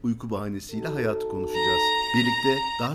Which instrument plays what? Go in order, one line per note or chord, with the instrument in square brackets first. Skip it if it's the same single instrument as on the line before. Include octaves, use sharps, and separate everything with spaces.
[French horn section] D#4 F#4 A4
[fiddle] A#5